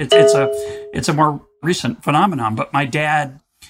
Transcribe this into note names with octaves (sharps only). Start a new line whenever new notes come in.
G#4 E5 F#7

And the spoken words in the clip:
it's, it's a it's a more recent phenomenon but my dad